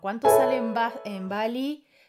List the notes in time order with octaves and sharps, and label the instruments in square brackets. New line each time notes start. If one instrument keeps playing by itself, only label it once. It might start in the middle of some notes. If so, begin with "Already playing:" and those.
[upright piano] A4 B4 C#5 E5 G#5 A5